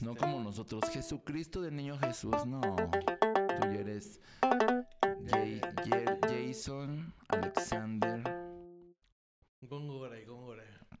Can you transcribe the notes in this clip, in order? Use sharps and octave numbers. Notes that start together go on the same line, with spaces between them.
F4
E4
E4
D4
G3
A3
G3
F3
A3
G3
F3
G3
C4
B3
A3
B3
G3
G3
F3
F3
G3
G3
A3
A3
G3
F3
F3
F3
F3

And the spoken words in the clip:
No este, como nosotros. Jesucristo del niño Jesús, no. Tú ya eres Jay- Jer- Jason Alexander Góngora y Góngora.